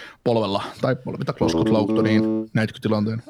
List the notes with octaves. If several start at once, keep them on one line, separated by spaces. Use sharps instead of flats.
E2
E2
A2
G2
A2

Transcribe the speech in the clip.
polvella, tai polvita Scott Lauhtoniin. Näitkö tilanteen?